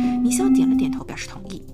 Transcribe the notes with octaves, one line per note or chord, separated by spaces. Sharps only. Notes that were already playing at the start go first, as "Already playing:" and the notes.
Already playing: B3
C4